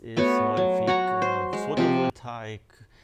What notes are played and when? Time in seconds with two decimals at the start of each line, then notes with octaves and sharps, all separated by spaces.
0.17 A3 B3 F#4 C#5
0.57 F#3
0.87 F#4 C#5 F#5 A#5
1.22 C5
1.53 G#3
1.77 C3 F3 G4